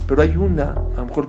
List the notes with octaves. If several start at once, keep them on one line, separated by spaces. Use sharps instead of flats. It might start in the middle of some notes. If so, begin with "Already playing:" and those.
Already playing: E1
D#2
E1
E1